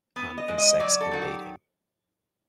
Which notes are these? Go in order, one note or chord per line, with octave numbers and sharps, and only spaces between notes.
B3
D#5
G#3
D#5
F#3 D5
A4
D#3 F#4
G4